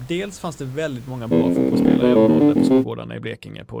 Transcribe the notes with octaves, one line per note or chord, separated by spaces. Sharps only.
E2
F2
C2
D#1
D1
B2
A2
D#2
D3
F1
C3